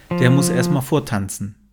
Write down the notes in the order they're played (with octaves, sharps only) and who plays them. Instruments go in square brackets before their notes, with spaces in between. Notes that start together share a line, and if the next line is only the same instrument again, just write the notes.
[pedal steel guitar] F3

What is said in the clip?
der muss erstmal vortanzen